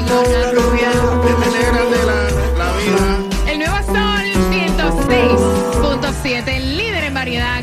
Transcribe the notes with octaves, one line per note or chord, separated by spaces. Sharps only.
B3
A#3
B3
A#3
B3
A#3
B3
A#3
B3
A#3
B3
A#3
B3
A#3
F#3
G3
G3
F#3
E3
C#4
B3
A#3
G3
A#3